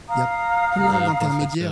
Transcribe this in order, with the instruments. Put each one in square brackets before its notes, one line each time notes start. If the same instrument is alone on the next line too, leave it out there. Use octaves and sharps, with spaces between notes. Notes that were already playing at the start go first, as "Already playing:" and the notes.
[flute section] F5 A#5 D#6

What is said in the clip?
Il y a plein Euh, d'intermédiaires.